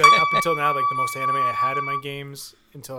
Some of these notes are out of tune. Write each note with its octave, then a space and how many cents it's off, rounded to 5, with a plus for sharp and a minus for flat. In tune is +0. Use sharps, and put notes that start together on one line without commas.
D6 -40